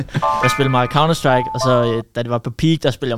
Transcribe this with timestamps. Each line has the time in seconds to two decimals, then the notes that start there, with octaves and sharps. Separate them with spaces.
0.22 D5 E5 G5 A5 C6 D6
0.42 D#6 F#6 A6 C7 D7 D#7
1.30 A5
1.61 E5 C6 D6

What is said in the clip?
jeg spillede meget Counter-Strike, og så øh, da det var på peak, der spillede jeg